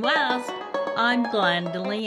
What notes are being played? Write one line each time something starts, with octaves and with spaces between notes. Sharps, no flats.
D5
A5
B4
F#4
G#4
C#5
C#5
A#3
G#5
C#5
E5
C4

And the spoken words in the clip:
West, I'm Glendalee